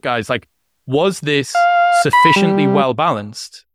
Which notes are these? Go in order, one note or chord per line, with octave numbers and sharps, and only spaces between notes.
F5
B5
G3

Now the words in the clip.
guys, like, was this sufficiently well balanced?